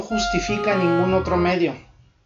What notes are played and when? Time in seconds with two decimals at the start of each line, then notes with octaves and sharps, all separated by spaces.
0.11 F#1 F5
0.49 B2 G#4
0.70 C#4
1.08 E2
1.25 G#3